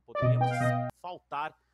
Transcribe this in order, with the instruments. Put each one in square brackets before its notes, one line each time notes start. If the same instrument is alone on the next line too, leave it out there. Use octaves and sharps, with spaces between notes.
[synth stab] D5
B2 D#5
B3 G5
F5
B2 D#5